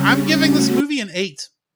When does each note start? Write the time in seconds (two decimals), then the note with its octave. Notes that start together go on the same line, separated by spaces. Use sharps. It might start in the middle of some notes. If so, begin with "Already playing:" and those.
Already playing: C#3 G3 C#4
0.47 A3 C#4 F#4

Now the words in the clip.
I'm giving this movie an eight.